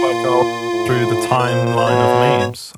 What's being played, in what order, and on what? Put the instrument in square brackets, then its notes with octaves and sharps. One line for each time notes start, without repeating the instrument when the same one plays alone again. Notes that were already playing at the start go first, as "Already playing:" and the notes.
Already playing: [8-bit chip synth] F4
[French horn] A#2
A2
A#2
[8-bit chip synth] B4
C5
C5
C5
[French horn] B2 [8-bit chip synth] C#5
[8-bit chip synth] C#5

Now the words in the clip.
work our way through the timeline of memes.